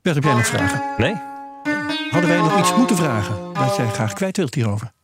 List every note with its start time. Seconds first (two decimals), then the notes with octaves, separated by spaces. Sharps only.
0.24 G#3
0.36 A3
0.48 A#3
0.59 C#4
1.65 D4
1.89 D#4
2.13 D4
2.25 D4
2.37 G#3
2.49 G3
2.61 F3
3.55 G3